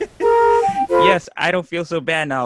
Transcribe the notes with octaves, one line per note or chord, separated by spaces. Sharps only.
G#4 A#4 A#5
G5
F4 A4 C5 B5